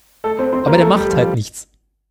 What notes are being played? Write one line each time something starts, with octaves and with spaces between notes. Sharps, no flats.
A3 A4
C4 C5
C4 C5
A#3 A#4
A3 A4
G3 G4
F3 F4